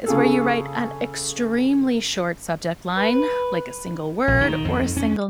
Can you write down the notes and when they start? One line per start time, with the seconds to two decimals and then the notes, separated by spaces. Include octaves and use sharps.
0.06 C#3 G#4 A4
2.97 B4
4.28 A#1
4.41 D#3
4.65 F2
4.97 C#4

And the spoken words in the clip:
is where you write an extremely short subject line, like a single word or a single